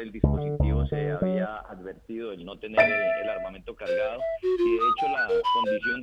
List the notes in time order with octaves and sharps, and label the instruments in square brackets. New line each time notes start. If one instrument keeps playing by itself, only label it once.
[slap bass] C#2
D3
C#2
D3
F#3
[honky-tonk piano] E5 A6 D7
[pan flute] C5
E5
F#4
F4
D#6
G5
F#6
A#4
B5
C5
F#6